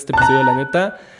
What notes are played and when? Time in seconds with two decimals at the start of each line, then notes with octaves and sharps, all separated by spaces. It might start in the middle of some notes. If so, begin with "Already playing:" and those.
0.13 A5
0.18 F#6
0.22 A#5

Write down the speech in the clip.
este episodio de la neta.